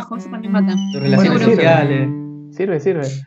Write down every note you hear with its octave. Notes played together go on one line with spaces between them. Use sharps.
F#3
G3
G3
F#3
D3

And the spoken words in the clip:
ajo. Eso también mata. Tus relaciones sociales. Sirve, sirve.